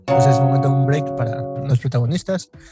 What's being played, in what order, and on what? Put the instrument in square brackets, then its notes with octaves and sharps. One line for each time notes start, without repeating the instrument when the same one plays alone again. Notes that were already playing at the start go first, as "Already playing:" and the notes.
[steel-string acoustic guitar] C#3 F#3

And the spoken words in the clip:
pues es momento de un break para los protagonistas.